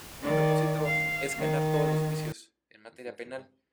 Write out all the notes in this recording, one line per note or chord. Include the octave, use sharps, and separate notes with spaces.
D#3 D5
F5
D#3